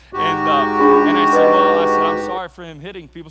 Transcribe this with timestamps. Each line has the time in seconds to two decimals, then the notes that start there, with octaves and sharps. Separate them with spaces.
0.13 G#2 F#4 G4
0.79 D4 F4 G#4
1.33 B4 D#5